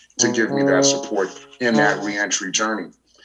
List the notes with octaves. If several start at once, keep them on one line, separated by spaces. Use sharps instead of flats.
B2
C#3
D3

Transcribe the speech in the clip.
to give me that support in that reentry journey.